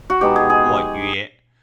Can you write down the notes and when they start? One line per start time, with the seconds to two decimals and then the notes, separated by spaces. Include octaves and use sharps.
0.10 F#4
0.21 B2 G#3 B3 D#4 G4
0.36 G#4
0.50 G#4